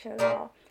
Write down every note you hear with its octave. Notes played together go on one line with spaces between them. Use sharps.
A#2 G3 A#3 D#4